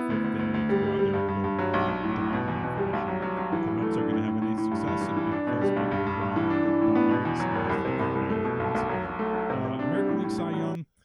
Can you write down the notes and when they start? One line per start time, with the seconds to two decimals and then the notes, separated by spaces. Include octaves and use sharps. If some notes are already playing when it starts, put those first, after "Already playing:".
Already playing: B3 E4
0.10 D2
0.24 D2
0.39 D2
0.54 D2
0.69 G3
0.83 G3
0.99 G3
1.14 G2
1.28 G2
1.44 G2
1.59 F#3
1.74 B1
1.88 B1
2.03 A2
2.18 A2
2.33 B2
2.48 E2
2.63 B2
2.77 G3
2.93 B1
3.08 F#3
3.22 F#3
3.37 F#3
3.52 E3
3.67 G2
3.82 A3
3.98 D4
4.13 A2
4.28 A2
4.42 A2
4.57 A2
4.71 G2
4.87 G2
5.01 E3
5.17 E3
5.32 D4
5.47 B2
5.61 G3
5.76 B1
5.91 G2
6.07 G2
6.21 G2
6.36 E3
6.50 D4
6.66 E3
6.81 A2
6.95 B3
7.11 B2
7.25 E2
7.40 F#3
7.55 E1
7.70 C2
7.85 C3
8.00 C2
8.15 C2
8.30 A3
8.45 B2
8.60 B1
8.75 B1
8.89 F#3
9.05 F#3
9.19 A3
9.34 F#3
9.50 C3
9.65 C3
9.79 D4
9.95 G3
10.09 A2
10.24 A2
10.38 A2
10.53 F#3